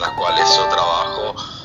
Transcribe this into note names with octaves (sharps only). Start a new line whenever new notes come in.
A#5
A5
E5
G4
D5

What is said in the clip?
las cuales yo trabajo